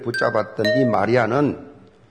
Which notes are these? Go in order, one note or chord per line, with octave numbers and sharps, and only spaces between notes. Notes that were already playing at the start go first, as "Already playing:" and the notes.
G6
D#5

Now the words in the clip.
붙잡았던 이 마리아는